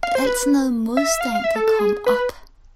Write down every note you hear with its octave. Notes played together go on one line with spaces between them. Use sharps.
F5
C5
B4
E5
F5
F5
E5
A4
A4
G#4
B4